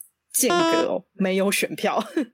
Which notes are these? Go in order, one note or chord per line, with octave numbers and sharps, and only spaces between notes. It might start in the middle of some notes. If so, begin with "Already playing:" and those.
F4
E4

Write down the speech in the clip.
间隔哦，没有选票，